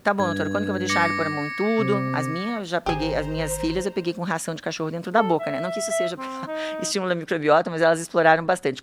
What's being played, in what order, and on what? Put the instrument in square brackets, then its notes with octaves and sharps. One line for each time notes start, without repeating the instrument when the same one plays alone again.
[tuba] G2 [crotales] G#6
[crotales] D6 A#6 C#7
[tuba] C3
[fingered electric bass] G#1 D#3 [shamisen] G4 G#4 [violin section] C5 A#5
[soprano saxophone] A4
E5
E5
C4
D#4